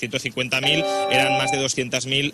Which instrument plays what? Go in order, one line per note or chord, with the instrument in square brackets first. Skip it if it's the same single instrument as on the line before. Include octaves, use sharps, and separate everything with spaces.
[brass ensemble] C#4 G4 D5 [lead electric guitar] G5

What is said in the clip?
150.000 eran más de 200.000